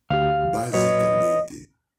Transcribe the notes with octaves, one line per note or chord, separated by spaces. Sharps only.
D2 G4 F5
A#2 F#3 B4 C#5 D#5